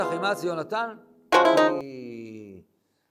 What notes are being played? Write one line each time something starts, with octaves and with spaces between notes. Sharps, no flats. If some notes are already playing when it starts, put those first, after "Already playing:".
Already playing: E3 G#3 B3 F4
C#3 F3 G#3 F#4
E4
D#4